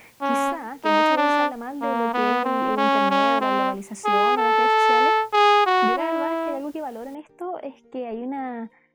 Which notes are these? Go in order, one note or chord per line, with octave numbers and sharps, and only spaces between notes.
C#4
D#4
D4
A#3
B3
C4
C#4
C#4
C4
G#4
A4
G#4
F#4
E4